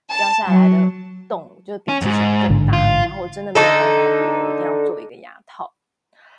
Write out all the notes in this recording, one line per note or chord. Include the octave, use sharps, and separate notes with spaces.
A5
F#3
C#4
F2 G#2
A1 G#2 D3
F4
D3 D#4 A4